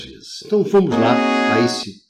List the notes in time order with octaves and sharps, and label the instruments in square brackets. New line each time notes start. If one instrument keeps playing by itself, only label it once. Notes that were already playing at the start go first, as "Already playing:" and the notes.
[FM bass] A#3 [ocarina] C4 [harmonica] C#4 D#4 F#4 [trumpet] G#4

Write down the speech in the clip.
vezes? Então vamos lá a esse,